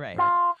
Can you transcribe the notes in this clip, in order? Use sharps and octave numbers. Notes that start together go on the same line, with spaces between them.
F4